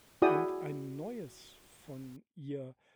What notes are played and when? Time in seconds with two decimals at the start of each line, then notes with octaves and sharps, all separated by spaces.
0.22 E4 F#4 G#4 D5 G5 D#6